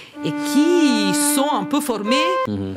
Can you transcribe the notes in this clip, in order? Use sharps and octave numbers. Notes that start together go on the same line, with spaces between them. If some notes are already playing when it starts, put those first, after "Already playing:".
D4
C5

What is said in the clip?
et qui sont un peu formés mhm.